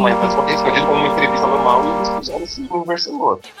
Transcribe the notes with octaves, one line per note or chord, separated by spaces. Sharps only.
G3 A#3